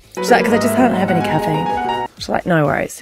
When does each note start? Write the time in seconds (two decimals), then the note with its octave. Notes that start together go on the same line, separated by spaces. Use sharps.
0.17 F#3 B4
0.28 A#4
0.32 A#3
0.39 B4
0.48 G#2 D#5
0.62 A#3 E5
0.77 F#3
0.93 G#2
1.08 B2 F#5
1.20 G#5
1.24 G#3
1.32 A#5
1.38 G#3 G#5
1.54 B3 A#5
1.66 G#5
1.69 B3
1.77 F#5
1.84 B2 A#5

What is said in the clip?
She's like, "Because I just don't have any caffeine." She's like, "No worries.